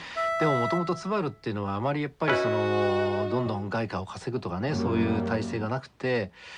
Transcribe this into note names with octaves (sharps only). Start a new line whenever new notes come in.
E5
C#4 E4 F#4 B4 D#5
F#2 G3 A#3